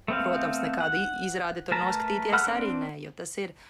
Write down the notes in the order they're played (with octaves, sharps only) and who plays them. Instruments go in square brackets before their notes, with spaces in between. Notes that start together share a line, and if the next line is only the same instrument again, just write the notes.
[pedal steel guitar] A3 B3 C4 F5
F#5
A3 A#4 B4 A5 A#5
A4 F#5 B5 F6 F#6
C4 D4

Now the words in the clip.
Protams, nekādu izrādi tur noskatīties arī nē, jo tas ir.